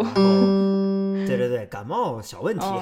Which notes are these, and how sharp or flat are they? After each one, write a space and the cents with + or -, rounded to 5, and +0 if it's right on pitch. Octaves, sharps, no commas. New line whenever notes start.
G3 -10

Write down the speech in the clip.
然后，对对对，感冒小问题